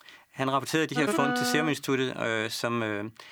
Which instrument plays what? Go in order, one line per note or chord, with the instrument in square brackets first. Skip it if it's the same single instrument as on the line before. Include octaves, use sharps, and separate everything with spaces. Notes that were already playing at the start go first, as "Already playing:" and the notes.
[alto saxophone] B3
C#4
G#3
E4
B3